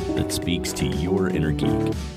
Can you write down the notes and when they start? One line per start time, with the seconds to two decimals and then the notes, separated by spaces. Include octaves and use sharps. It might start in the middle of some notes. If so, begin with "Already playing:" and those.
Already playing: F#4 G4
0.09 D#4
0.50 F#3
0.79 F#3
1.07 F#3
1.34 D3
1.63 A2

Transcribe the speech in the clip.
that speaks to your inner geek.